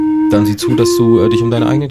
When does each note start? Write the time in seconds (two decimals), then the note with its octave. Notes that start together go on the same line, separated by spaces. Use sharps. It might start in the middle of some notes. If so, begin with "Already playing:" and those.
Already playing: D#4
0.61 F4
0.69 D#4
0.78 F4
1.56 D#4